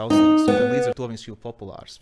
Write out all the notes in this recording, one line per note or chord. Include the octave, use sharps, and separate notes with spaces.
D#4
B3